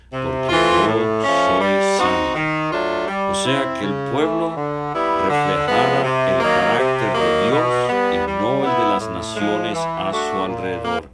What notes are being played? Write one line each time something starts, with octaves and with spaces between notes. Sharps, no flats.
C3
E3 A3 C4 F4
A2
F3 A3 C#4
G3
C4 D#4 F#4
D#3
F#3 A3 D4 F4
G3
C4 E4
C#3
E3 A3
D3
G3 B3 E4
D3
F3 G#3 B3
C3
D#3 F#3 A#3
C3
D#3 F#3 A#3
B2
G3 B3
G3
B3 E4
A2
F3 G#3
E3
A3 D4 F#4
A#2
A#3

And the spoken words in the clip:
porque yo soy santo. O sea que el pueblo reflejara el carácter de Dios y no el de las naciones a su alrededor.